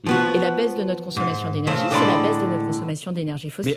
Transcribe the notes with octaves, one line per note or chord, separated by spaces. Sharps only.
F3 B3 F#4
G#2
C#3 A3 C5
A2 D3 G#3 D5 B5 C6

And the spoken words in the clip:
Mmh. Et la baisse de notre consommation d'énergie, c'est la baisse de notre consommation d'énergie fossile.